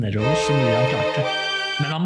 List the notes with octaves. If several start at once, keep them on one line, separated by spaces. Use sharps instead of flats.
D#3 D#4 A4 C5 D#5
G4 D6 G6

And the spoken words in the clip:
nedover så mye han klarte. Men han